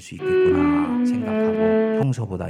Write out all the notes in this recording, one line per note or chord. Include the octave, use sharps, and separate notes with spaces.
F#4
D4
B3
A3
A3